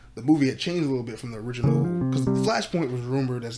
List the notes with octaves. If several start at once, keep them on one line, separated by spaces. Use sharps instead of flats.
C#3 E3 G3 A#3
F3
C3
C3 G3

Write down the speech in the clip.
the movie had changed a little bit from the original because Flashpoint was rumored as